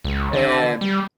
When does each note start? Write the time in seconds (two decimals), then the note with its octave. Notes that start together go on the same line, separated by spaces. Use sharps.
0.04 C#2
0.33 D3
0.81 G3